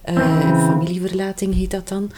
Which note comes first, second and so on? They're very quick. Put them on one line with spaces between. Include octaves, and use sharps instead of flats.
C4 E3 C#3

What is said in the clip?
familieverlating heet dat dan.